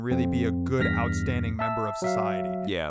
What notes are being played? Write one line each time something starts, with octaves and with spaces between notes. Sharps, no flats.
F2 C4
E2 G2 F6 A#6 B6
E5 A5 E6
F#3 E5 F5